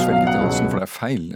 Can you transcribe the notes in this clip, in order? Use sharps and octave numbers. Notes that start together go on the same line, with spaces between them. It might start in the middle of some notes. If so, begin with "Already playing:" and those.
Already playing: B1 B2 F#3 F5
F5
F#5
C#2 B2 F#3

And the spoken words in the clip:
svelget i halsen, for det er feil.